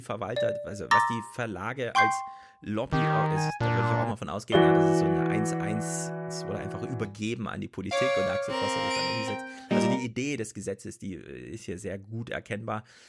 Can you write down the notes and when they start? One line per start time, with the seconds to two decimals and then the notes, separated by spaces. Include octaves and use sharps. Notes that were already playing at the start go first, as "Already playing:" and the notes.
0.36 D5
0.91 A#5 C6 D6 E6 A6 A#6
1.95 G5 C6 C#6 G6 C7
2.93 D#3 G4
3.36 G#5
3.60 A#2 D4
4.52 E3 F#4 D5 G7
7.91 C#5 F5 D6
8.48 C4 A#4
8.91 D7 D#7
9.28 G5
9.71 A#2 G3 D#4 A#4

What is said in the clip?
Verwalter, also was die Verlage als Lobby, also da würde ich auch mal von ausgehen, ja, das ist so eine 1-1, es wurde einfach übergeben an die Politik und Axel Voss hat das dann umgesetzt. Also die Idee des Gesetzes, die äh, ist hier sehr gut erkennbar.